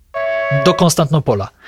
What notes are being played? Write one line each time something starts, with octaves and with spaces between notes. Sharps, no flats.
C#5 E5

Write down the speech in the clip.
do Konstantynopola.